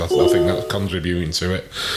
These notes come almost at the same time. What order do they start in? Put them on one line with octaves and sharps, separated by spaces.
F#4 A4 F4 D#5